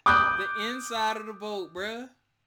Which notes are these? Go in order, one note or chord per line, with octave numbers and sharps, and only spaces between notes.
D6 D#6 F#6 G6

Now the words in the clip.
The inside of the boat, bruh.